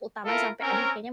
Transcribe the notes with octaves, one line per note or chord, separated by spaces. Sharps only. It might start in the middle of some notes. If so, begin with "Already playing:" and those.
E4 F4 A4 A#4 E5 F5
C4 C#4 A#4